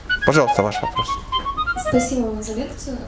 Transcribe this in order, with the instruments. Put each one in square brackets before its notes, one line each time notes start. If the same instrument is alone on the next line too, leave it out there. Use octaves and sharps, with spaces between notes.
[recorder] F#6
G#6
F6
G#5
F5
F#5
A#5
C6
C#6
C6
C#6
D#6
F6
F#5
D#5
F5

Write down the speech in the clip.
Пожалуйста, ваш вопрос. Спасибо вам за лекцию.